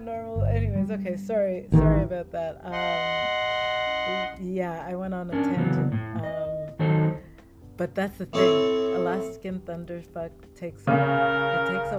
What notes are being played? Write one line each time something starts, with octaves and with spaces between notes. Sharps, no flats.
G1
G3
A1 D#3 E3
D#5 F#5 C6
C#4 D4 A#4
C#3 E3 F#3 B3
A2
D#5
D#3 F#3 D#4 A4 C5
A2 C4 A4 C#5
C#3 A#4